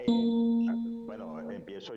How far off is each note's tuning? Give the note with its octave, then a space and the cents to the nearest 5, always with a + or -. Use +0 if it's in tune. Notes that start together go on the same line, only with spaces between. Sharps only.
A#3 -10